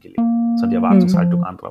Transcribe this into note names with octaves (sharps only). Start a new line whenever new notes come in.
A#3
F3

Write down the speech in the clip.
gelebt, sondern die Erwartungshaltung mhm. anderer.